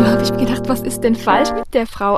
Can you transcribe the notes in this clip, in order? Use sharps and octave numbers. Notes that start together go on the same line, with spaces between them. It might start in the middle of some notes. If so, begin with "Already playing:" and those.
Already playing: A#2 G3 C4
A#3 D4 G4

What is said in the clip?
Da habe ich gedacht, was ist denn falsch mit der Frau?